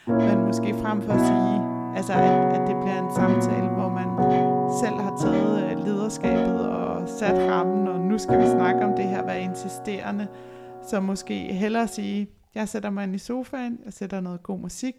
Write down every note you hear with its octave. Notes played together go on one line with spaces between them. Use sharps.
A#2 A#3 C#4 E4
B2 F#3 B3 E4
C#3 F#3 B3
A#2 F#3 B3
C#3 F#3 B3
D#3 A#3 C#4
F#3 A#3 C#4
F#3 C#4 F#4
B2 A#3 C#4 F#4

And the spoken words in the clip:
men måske frem for at sige, altså at, at det bliver en samtale, hvor man selv har taget øh, lederskabet og sat rammen, og nu skal vi snakke om det her, være insisterende, så måske hellere sige, jeg sætter mig ind i sofaen, jeg sætter noget god musik